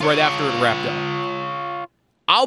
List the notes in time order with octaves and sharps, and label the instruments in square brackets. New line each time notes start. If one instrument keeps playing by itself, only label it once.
[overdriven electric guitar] F4 C#5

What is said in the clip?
right after it wrapped up. I'll